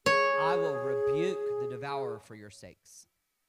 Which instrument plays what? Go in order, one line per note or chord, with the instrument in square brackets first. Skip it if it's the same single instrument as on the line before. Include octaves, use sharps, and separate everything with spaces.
[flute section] G#4 [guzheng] C#5